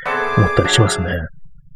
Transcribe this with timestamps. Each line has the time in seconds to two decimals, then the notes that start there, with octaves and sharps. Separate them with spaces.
0.06 B3 C4 G#4 A4 D5 E5 C6 D6
0.64 F#3 D4 E5 F5